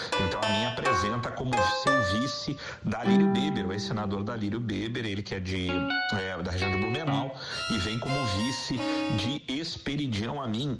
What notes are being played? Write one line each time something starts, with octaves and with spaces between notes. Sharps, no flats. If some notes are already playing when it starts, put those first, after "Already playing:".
D4 B4
A3
C4 F#4
G#4 C5
D5
G3 E4
C#4
F#5
F#4
C#3
E5 F6
C5 F5
A#5
C#4 D#4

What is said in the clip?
Então Amin apresenta como seu vice Dalírio Beber, o ex-senador Dalírio Beber, ele que é de é, da região de Blumenau e vem como vice de Esperidião Amin.